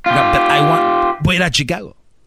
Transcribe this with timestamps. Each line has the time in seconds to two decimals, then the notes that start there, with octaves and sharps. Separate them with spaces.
0.06 F4 G4